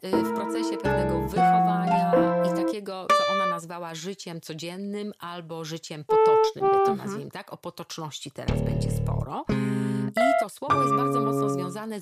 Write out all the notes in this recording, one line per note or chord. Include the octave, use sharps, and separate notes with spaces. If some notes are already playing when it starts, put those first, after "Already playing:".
A3 E4 A#4
C2 D4 G#4 A4
F3 F#4 F#5
F5 A5
E4 C5
D5
A4
G4
D1
C3 G#3
E5 F5
C#3 D6